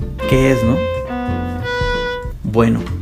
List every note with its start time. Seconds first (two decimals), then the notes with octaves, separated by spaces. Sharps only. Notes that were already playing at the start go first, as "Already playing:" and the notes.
0.19 C5
0.73 C5
1.08 B3
1.62 B4